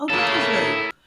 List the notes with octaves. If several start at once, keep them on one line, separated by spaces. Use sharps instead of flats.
C#3 A#3 E4 A4